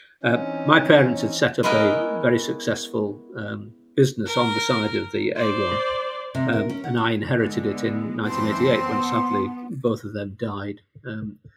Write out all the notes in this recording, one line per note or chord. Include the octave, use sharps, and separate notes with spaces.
E3 C4 C#4 D#4
G#3 B3 C#4 E4 A#4 D#5
A#4
C5 D5
C3
A#4
C#4
F#5
C#5
D3 G#3 B3
F#2 E3 G#3 C4 A5 C6
B3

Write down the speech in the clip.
Uh, my parents had set up a very successful um, business on the side of the A1, um, and I inherited it in 1988 when sadly both of them died um,